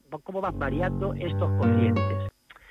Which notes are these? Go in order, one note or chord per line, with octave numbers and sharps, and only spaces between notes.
F#1
G2
A#2
C#5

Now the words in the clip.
cómo van variando estos cocientes.